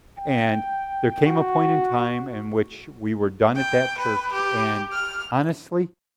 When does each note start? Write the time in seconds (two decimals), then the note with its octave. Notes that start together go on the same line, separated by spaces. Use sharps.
0.19 G5
1.26 F#4
3.56 G5
3.98 B4
4.33 G4
4.93 F6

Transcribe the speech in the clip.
And there came a point in time in which we were done at that church. And honestly,